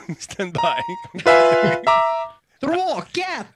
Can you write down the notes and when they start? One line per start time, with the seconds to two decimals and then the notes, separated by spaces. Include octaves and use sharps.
0.58 A#5
1.26 F4 B4 E5 F5 G#5
1.87 E5 A#5 D6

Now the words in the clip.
Stand by. Trois, quatre!